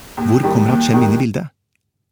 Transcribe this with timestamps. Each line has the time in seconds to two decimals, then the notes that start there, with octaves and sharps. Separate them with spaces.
0.17 D#2
0.43 D#3 G3
0.68 D#2
0.93 D#3 G3